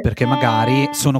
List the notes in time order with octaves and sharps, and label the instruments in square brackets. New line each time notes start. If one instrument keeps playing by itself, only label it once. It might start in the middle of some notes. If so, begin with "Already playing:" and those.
[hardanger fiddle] D4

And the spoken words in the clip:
perché magari sono